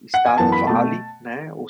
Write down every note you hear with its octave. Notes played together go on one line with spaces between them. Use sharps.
F#5
G#5
F#2 E3 B3 A5
B5
B2 A3 A5